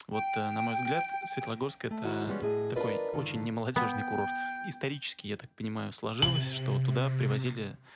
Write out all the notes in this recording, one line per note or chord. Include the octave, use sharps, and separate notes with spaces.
G5
A3
D#3 E4 F#4 C#5 D#5
G3 G#3 B3 C#4
A2 G#4 D#5
D4 F4 A#4 B4 D5 D#5
G2 D3 D#3 F4 A4
B3 G5
C3 F#7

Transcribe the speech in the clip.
Вот, э, на мой взгляд, Светлогорск это такой очень немолодежный курорт. Исторически, я так понимаю, сложилось, что туда привозили,